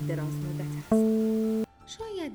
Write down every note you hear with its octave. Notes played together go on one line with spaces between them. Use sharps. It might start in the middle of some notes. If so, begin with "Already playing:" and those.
Already playing: D3
A3